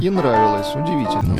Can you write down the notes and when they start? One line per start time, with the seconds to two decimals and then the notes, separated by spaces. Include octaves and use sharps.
0.16 E4 F#4 G4 A4
0.34 D4 D#4 A5
1.04 F3 D4 D#5